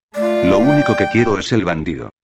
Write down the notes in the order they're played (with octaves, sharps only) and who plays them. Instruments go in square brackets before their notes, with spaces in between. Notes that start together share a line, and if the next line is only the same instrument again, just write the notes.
[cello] A3 F4 [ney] D5
[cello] G5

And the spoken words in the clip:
Lo único que quiero es el bandido.